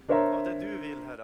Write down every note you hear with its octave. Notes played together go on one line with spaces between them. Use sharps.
D4 A#4 C5 C#5 E5 A#5